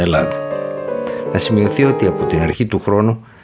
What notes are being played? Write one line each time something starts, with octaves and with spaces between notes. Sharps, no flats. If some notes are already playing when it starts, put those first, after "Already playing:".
D3 C#5 D#5
G3 C5 D5
C5
A#3 B4 C#5
A#4 C5
D3 A4 B4
A#4 C5
D#3 A4 B4
G#4 A#4
G3
F#4 G#4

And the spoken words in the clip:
Ελλάδα. Να σημειωθεί ότι από την αρχή του χρόνου